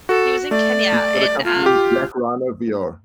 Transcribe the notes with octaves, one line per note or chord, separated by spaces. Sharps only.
F#4 A4
A3 D5
F4
G4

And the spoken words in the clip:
He was in Kenya. And um, Black Rhino VR.